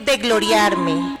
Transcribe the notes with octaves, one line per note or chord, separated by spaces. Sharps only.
E4
E4
F4
C#4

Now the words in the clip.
de gloriarme,